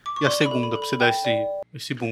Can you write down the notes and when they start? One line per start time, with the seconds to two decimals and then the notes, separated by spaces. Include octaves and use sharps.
0.06 D6
0.16 C#6
0.26 D5 C6
0.46 B5
0.51 A4
0.63 B5
0.76 A4
0.82 B5
1.00 G5
1.25 D5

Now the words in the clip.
e a segunda, para você dar esse, esse boom?